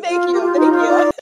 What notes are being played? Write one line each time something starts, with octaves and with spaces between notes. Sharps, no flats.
F4
G4
F4
D#4
F4
D5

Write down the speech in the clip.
Thank like, you. Thank you. Right.